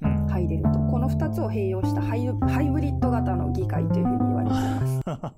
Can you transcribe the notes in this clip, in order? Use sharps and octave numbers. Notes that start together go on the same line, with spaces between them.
E2 D3 G#3
E2 D3 A3
G#2
G#2 D4
E2 C3 C4
E2 C3 B3
G#2
E3
F3
B3
G#2 B3
C4
C3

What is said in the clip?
入れると。うん、この二つを併用したハイハイブリッド型の議会というふうに言われています。